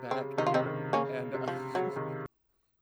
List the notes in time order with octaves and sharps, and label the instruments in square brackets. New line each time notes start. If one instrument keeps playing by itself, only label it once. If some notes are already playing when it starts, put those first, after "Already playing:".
Already playing: [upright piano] C3
[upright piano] C#3 [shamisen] C4
[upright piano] C3 D#3 [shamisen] D#4
[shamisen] F4
C4 D#4
[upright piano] C#3
C3 D#3
[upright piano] C#3 [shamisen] A#3 C#4
[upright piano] C3
[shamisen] F3
[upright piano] C#3 [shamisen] F#3
[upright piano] C3 D#3